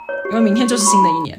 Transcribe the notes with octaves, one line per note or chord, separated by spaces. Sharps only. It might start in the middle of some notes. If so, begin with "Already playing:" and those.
Already playing: A#5
C#5
G4
C#5
G4
G4
C#6
G4 B5
D#4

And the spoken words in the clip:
因为明天就是新的一年。